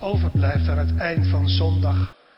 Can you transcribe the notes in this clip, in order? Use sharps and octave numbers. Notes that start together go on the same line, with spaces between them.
E2
F#2
E2
F#2